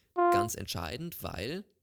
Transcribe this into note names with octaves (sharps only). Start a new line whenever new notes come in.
F4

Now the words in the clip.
ganz entscheidend, weil